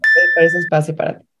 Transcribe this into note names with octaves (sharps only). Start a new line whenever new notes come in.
A6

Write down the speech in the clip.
Por ese espacio para ti.